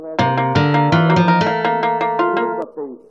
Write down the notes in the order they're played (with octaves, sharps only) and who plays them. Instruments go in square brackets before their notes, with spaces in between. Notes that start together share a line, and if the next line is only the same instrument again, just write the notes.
[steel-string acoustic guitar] C3 [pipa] A#3
[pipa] A#3
[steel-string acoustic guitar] D3 [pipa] A#4
[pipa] A#3
[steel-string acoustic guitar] E3 [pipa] F4
[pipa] A#3
[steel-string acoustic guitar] F3
[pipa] A#4
[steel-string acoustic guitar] A3
[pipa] A#3
A#3
A#3
A#3
F4
A#3